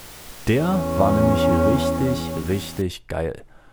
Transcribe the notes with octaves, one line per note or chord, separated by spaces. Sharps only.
E2 C#4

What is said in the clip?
Der war nämlich richtig, richtig geil.